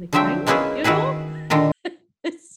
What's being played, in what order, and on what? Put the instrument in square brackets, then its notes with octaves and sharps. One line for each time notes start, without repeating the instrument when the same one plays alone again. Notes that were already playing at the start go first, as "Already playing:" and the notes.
[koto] D3 F3 F#3 C4 E5 G5
G#3 A#3 B3 C#4 E4 G#4
D#3 E4 F#4 G#4 B4
A#2 D3 D#3 F4 A#4